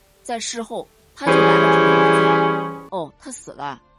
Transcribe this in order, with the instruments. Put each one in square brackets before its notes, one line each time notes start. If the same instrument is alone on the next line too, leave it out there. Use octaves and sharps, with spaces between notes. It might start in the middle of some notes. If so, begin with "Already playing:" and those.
[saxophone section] E3 G3 C#4 G#4 C5